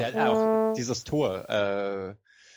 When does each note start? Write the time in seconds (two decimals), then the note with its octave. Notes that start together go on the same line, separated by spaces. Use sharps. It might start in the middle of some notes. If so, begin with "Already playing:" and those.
0.15 A3